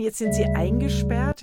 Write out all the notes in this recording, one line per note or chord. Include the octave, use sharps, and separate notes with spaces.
D2 C#3 G3 E5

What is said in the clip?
Jetzt sind sie eingesperrt.